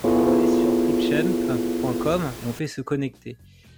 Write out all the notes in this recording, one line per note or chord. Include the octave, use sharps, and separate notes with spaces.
B3 E4 F4 G#4 A4 C#5